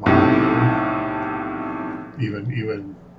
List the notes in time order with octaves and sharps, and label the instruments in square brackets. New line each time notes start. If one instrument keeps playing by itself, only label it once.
[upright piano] B1 A2 C3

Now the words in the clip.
my money ever, even even